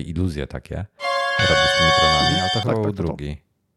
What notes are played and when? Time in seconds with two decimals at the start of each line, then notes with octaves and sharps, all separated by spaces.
1.00 C#5 F5 C6
1.39 F#5 G6 A6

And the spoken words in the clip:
iluzje takie, robił z tymi dronami, mhm. ale to tak, chyba tak, był tak, drugi.